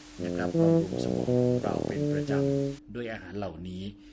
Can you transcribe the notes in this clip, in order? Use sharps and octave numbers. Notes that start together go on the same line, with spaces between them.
F2
E3
B1
B2
D#1
D3
C#3